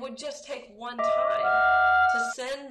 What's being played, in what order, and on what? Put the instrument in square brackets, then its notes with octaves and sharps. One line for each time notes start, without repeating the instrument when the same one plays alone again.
[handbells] D#5 E5 D6
[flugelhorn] F#5 [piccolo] F6